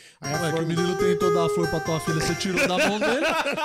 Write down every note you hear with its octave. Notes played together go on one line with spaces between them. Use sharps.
F4
G4
G4
G#4
G#4
G4
F4
G4
G4
F4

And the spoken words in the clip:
Aí a Ué, que flor o menino tentou dar a flor pra tua filha, você tirou da mão dele.